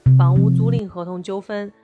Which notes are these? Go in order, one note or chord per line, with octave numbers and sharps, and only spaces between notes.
C3
F3 C4